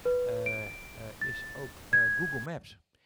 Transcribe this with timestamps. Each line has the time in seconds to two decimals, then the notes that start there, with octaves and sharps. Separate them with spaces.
0.05 B4
0.46 D7
1.21 A6
1.93 G#6